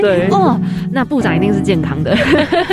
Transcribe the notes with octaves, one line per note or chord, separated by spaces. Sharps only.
E3 F#3 A3 F#4
E2 C3 D#3 D#4 F#4 D5